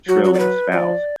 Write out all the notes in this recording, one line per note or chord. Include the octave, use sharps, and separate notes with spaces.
F#3 F#4
F#4
D5
B4
F3 D5